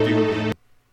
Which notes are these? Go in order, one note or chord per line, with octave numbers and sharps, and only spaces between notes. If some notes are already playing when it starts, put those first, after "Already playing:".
Already playing: A2 A3 D#4 A4